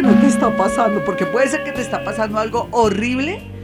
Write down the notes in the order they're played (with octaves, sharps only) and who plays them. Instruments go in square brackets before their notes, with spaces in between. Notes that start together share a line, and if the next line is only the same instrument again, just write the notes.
[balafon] G#3 A#3 [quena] C#5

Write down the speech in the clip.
no te está pasando, porque puede ser que te está pasando algo horrible